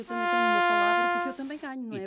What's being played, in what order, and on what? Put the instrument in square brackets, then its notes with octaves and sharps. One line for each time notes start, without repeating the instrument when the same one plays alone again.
[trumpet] F4